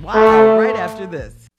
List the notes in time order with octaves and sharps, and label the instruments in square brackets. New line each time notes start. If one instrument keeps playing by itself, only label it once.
[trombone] A3